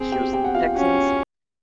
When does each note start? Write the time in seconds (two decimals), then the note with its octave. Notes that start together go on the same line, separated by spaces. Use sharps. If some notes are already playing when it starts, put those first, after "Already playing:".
Already playing: C4 G#4 G#5
0.12 G4 G5
0.33 G4 G5
0.44 F#5
0.55 F4 F5
0.76 C#4 F#4 F#5